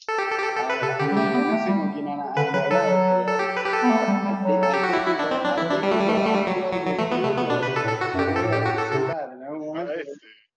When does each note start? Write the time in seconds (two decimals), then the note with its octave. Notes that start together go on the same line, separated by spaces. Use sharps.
0.08 A4
0.18 G4
0.31 A4
0.39 G4
0.44 A4
0.57 A4
0.70 B4
0.82 C3 A4
0.99 D3 G4
1.11 G3
1.17 A3 G4
1.33 B3
1.51 A3
1.68 G3
2.37 D3 B4
2.54 F#3 B4
2.71 F#3 A4
2.88 F#3
3.28 A4
3.39 G4
3.57 B4
3.65 G4
3.73 A4
3.83 B3
3.90 A3
4.07 G3
4.25 G3
4.41 F#3
4.63 A4
4.74 G4
4.83 F#4
4.93 E4
5.06 E4
5.19 D4
5.31 C4
5.44 F#3 D4
5.58 E4
5.62 E3
5.71 D4
5.83 G3
5.92 A3
6.00 G3
6.08 A3
6.17 G3
6.25 A3
6.34 G3
6.47 F#3
6.73 F#3
6.86 F#3
6.99 E3 A3
7.11 B3
7.24 C3 A3
7.37 B3
7.50 B2 D4
7.63 B4
7.67 C3
7.76 A4
7.84 A2
7.88 A4
8.01 F#4
8.14 F#2
8.19 G4
8.26 G2
8.36 A4
8.40 A2
8.53 G4
8.65 F#4
8.78 A4
8.91 C3 A4